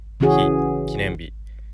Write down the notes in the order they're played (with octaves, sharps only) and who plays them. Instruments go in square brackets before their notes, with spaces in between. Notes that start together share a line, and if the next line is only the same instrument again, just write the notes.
[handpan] C#3 E3 C#4 F#4 G#4